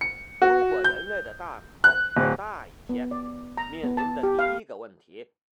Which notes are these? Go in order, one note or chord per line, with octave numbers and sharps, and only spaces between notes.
C#7
F#4
G6
F#6
D1
B3
D5
A#5
B3
A5
G4
F5